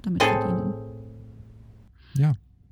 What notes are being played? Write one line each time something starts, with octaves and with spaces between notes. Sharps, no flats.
A2 C4 G#4 A4